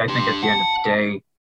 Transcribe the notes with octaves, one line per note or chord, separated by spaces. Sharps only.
D4 G4 C6
F#5 A5